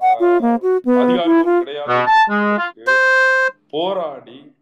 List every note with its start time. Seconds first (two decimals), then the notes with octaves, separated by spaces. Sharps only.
0.02 F#5
0.20 F4
0.42 A#3
0.62 F#4
0.85 B3
1.25 E4
1.45 F4
1.88 B2
2.07 A5
2.30 G#3
2.57 F4
2.87 C5